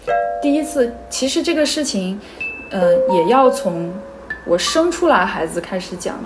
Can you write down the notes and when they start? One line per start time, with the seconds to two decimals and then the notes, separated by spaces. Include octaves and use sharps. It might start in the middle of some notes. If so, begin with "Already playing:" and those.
0.08 B4 D5 F5
2.41 E7
2.82 C5
3.09 A#5
3.45 C#5
4.30 A6
4.67 D6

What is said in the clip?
第一次。其实这个事情，呃，也要从我生出来孩子开始讲。